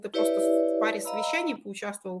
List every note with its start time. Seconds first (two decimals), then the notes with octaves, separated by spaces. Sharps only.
0.14 E4 G4 B4 C#5 D5 E5
1.05 D#5 F5 A#5 B5 E6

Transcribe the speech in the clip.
ты просто в паре совещаний поучаствовал,